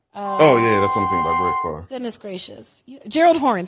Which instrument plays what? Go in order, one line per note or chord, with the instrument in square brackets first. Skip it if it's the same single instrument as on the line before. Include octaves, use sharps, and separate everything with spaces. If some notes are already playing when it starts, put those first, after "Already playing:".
[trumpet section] F#5 G5 C6